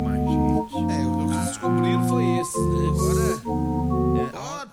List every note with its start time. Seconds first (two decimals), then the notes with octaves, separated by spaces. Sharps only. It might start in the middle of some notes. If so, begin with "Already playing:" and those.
Already playing: D2 D3 G#3 B3
0.28 D#4
0.73 F#2 F3 A#3 D#4
1.64 A#2 F3 B3 F4
2.10 F4
2.55 D2 D3 F3 F4
3.00 F#4
3.45 D#2 D3 F3 B3 D#4
3.91 F#4